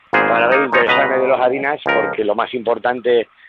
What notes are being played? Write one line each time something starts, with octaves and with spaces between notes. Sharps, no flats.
G#1 A#2 A#3 B3 G#4 C5
A#3 D#4
A#2 F3 D#4 C#5 A#5
C#2 B2 B4 D#5 A#5
C#2 F3 A#4